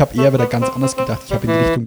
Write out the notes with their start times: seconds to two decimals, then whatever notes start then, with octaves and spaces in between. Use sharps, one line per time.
0.18 A3
0.39 B3
0.61 C4
0.83 C4
0.98 C4
1.31 G3
1.47 E3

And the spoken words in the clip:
hab eher wieder ganz anders gedacht. Ich habe in die Richtung